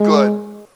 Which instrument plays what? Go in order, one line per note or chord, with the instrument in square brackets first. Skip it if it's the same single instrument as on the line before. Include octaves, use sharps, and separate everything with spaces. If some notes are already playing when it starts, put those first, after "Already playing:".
Already playing: [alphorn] G#3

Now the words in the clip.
good